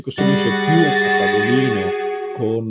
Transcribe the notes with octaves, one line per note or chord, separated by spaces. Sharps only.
G3 F#4 G#4 A6